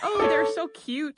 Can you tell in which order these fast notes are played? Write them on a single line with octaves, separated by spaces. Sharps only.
D6 A4 C#5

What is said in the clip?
oh, oh, they're so cute.